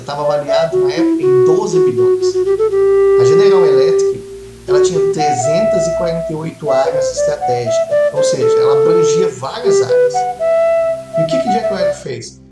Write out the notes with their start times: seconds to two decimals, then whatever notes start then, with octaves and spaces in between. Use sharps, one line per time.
0.22 D5
0.48 E5
0.72 F#4
0.96 E4
1.22 F#4
1.72 F#4
1.97 F#4
2.20 F#4
2.34 F#4
2.45 G4
2.58 A4
2.71 G4
4.68 F#4
4.94 G4
5.19 F#5
5.38 F#5
5.42 E5
6.67 E5
6.86 B4
6.92 C5
7.17 D5
7.41 F#5
7.65 E5
7.91 D5
8.16 C5
8.41 A4
9.64 G4
9.89 B4
10.14 F#5
10.39 E5
11.14 E5
11.30 E5
11.47 F#5
11.63 E5
11.78 D5